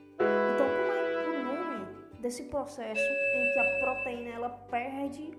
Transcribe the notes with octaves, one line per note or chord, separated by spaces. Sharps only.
G#3 E4 F#4 B4
C#5 E7